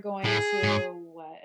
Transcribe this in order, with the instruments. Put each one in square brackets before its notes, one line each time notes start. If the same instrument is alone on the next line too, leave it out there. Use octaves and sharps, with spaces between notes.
[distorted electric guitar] A2 [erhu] G#4
[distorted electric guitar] G#2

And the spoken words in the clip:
going to, what